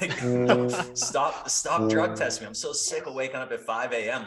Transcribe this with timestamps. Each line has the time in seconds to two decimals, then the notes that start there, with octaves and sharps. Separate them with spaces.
0.22 B2
1.77 A2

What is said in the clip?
Like, stop, stop drug testing me. I'm so sick of waking up at 5 a.m.